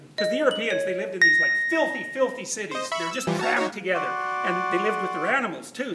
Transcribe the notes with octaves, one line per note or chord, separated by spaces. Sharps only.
D#5
F#7
C#5
A#6
C5 D#5
E5 B5 C#6
E6
E3 F3 G3
F#4 A5 A#5
D#4 F#4 C#5
F#4 D5 F#5 C6 D6